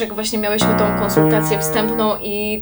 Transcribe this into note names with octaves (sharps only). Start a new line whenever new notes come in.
B1
D#3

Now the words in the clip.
jak właśnie miałyśmy tą konsultację wstępną i